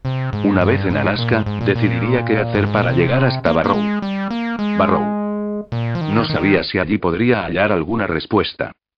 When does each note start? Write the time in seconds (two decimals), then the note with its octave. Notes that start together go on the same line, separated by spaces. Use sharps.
0.05 C3
0.33 G#2
0.61 G2
0.90 G#2
1.18 A#2
1.32 G#2
1.46 G#2
1.61 A#2
1.75 A#2
2.55 G2
2.66 G#2
2.77 A#2
2.88 C3
3.46 A#3
3.64 A#3
3.74 G#3
4.02 G3
4.31 A#3
4.59 G#3
5.72 A#2
5.95 F3
6.01 D#3
6.30 D#3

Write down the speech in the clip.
Una vez en Alaska, decidiría qué hacer para llegar hasta Barrow. Barrow. No sabía si allí podría hallar alguna respuesta.